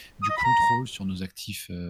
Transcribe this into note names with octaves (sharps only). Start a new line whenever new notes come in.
D#6
D#5
B5
A#5